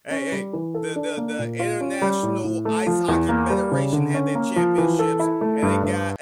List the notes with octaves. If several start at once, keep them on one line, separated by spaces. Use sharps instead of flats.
C#4
G3
E3
A4
D4
A#3
A#2
F4
C#4
G3
A2
A2
A3
F3
E2
A#3
G3
C#3
D3
C#4
A#3
F3
E3
A4
E4
A3
G2
G2